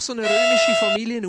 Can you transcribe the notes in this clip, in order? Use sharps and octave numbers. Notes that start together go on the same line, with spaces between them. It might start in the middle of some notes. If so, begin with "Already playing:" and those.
E5 F5